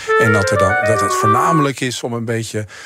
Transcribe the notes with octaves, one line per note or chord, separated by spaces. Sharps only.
A4
A#4
C5
D5
F#5
D#5
G4
F#4
G4
F#4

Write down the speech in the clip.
en dat, er dan, dat het voornamelijk is om een beetje